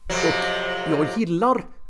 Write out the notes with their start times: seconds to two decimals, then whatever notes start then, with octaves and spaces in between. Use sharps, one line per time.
0.10 F2 C3 F#3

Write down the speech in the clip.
Och jag gillar